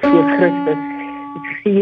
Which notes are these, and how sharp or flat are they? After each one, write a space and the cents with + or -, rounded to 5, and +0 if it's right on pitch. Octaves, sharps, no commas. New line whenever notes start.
C#4 +45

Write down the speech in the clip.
voor Christus ek sê